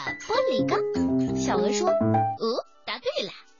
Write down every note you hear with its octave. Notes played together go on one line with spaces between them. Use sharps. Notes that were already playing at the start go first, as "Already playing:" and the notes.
B6
C5
C#3
G#4
F2
C3
C2
G#3
E5
A2
G5